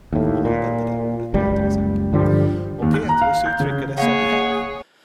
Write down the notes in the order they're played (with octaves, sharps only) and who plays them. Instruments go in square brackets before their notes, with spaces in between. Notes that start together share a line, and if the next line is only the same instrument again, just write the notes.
[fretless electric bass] D#2 A2
A#2
F#1 C#2 G3
G2 D3 F3 G3
[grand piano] D#2
F#6
A#5
F5
G6
C#3
[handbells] A#3 F5 [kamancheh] G#4 [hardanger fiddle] C#5 [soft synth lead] F#5